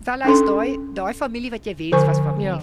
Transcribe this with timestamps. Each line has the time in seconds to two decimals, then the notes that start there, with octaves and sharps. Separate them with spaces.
0.24 C#4 D4 A4 C6
1.92 D3 F3 C5 G#5 C#6